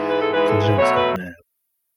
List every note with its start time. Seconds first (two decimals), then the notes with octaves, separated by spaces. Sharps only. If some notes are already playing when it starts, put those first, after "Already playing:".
Already playing: G#2 E3 G#3
0.09 B4
0.21 A4
0.32 G#2 E3 G#3 B4
0.48 A4
0.63 B4
0.78 B2 F#3 A3 C#5
0.94 B4